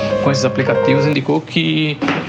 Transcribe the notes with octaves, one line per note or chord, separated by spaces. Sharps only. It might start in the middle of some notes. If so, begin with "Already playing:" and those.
Already playing: G#2 G3 C#5 D#5
C5
A#4
C5
A#4
C5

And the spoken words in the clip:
com esses aplicativos indicou que